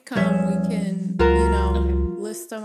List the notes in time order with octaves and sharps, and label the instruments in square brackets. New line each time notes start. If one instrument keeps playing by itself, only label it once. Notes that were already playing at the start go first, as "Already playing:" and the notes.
[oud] E2 C#4 E5 [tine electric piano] F3 G3
[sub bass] C#2 [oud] F4 F#4 A#4